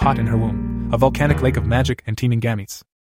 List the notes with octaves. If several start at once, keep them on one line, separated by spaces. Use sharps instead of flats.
A#1 G3 A#3
D#2 C#3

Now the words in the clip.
hot in her womb, a volcanic lake of magic and teeming gametes.